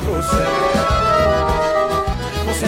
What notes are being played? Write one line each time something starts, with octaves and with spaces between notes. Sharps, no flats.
E5
C#5
G4
C#5
E5
E5
D#5
G4
A#4
D#5
G4
G4